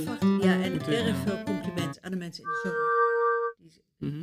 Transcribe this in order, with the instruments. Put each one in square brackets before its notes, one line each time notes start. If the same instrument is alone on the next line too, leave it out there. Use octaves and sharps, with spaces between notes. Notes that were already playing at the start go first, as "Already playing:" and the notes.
[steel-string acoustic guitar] D4
G3
F#3
C4
C3
F#2
A3
D4
F3
C#3
[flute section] A#4 D6 G6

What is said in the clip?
afwachten. Ja, en erg nou? veel compliment aan de mensen in de zorg. Die ze Mhm.